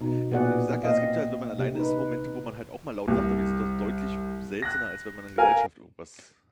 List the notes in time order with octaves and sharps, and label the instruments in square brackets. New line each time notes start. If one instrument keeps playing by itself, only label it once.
[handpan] B2 D#4
A#2 B3 F#4 G#4 D5 F#5
A#3 C4 D#5 F5
C3
D#4 B4
[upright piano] C2
F#6 A#6
A#4 F5 G#5